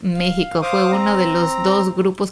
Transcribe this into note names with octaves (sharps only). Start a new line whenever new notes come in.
F5
C5 F5 D6 D#6
C4 A#5